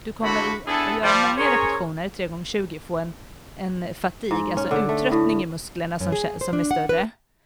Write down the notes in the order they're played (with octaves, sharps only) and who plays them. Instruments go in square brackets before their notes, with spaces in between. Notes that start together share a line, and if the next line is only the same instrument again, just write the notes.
[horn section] A2 D3 A3 A#3 F#4 B5
B3 D4 E4 G#4 A4
F3 G3
C#4 G#4 A#4 C5 C#5
[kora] G#2
C#4
D3
A3
A2
[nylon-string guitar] F#2
G#4
C5
D4
F#5
B4